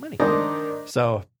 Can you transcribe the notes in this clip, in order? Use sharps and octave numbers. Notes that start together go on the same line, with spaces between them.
D#3 D4 C5 D5 D#5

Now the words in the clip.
money. So